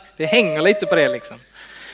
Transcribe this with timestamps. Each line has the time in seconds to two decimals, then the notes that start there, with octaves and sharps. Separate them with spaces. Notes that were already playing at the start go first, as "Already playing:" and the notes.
0.24 D#5
0.85 D5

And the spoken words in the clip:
det hänger lite på det liksom.